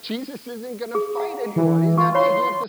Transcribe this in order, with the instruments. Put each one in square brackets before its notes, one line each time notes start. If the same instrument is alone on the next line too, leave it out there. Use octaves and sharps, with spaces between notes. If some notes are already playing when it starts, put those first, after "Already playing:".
[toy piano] G#4
F#5 A#5
[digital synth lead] E3
[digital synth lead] F4 [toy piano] C#6
[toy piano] C#5 B5 [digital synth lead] C6